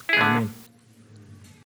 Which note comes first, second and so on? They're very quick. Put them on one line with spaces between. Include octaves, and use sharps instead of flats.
E4 G#4 B3 D3